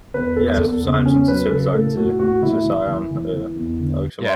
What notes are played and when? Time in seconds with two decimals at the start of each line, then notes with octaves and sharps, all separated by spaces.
0.14 E2 B4
0.36 E2 A4
0.59 E2 A4
0.83 C#3 B3
1.05 E2 C#4
1.28 F#3 B4
1.50 C#3 A4
1.74 A2 A4
1.97 A2 F#4
2.19 A2 F#4
2.42 E3 E4
2.64 E3
2.87 E3
3.11 E3
3.33 E3
3.56 E2
3.79 D3